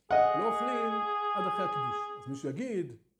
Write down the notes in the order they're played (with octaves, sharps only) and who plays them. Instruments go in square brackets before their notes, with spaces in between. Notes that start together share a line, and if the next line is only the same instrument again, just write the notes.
[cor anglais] G#4 [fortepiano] D#5 F#5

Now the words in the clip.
ולא אוכלים עד אחרי הקידוש. אז מישהו יגיד,